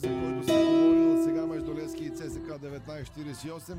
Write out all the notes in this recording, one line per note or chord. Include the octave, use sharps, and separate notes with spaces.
C3 F#4
E4 D#5